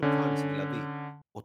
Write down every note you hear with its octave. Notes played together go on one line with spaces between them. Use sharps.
D3 C#4